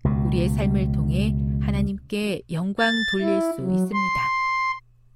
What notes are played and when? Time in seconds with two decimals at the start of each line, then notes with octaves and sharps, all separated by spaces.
0.05 C#2 B2
2.79 A6
3.21 E4
3.61 F#3
3.93 C6